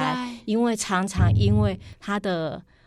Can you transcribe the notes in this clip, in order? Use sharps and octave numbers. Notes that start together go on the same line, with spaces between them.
E1 G#2